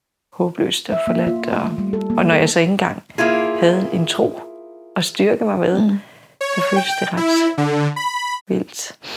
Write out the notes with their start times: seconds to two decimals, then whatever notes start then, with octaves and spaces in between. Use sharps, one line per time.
0.92 E5
1.07 A#3
1.27 F4
1.52 A3
1.78 G3
1.93 A4
2.10 A#3
2.32 A4
3.18 A#3 E4 F4 G#4
6.41 C#5
6.76 G5
7.17 E4
7.58 D3
7.96 B5